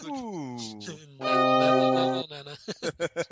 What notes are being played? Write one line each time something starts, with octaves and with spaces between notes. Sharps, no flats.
C3 D#5